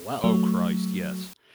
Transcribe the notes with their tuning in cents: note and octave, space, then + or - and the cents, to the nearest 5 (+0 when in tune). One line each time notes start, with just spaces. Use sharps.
F#3 +0 A3 +0